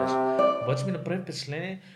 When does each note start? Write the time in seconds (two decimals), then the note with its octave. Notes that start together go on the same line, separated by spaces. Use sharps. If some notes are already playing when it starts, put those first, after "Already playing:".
Already playing: C3 E5
0.39 D5